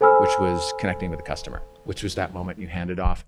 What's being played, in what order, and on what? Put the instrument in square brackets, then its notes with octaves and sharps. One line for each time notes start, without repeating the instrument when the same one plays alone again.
[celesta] A4 C5 G#5 B5 E6 F6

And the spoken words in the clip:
which was connecting with the customer, which was that moment you handed off.